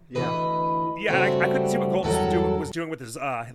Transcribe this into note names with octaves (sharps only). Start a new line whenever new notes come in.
D2 E3 B4 D#5
G2 C#3 G3 A3 C4 F#4
E2 G2 F#3 A4 A#4 F#5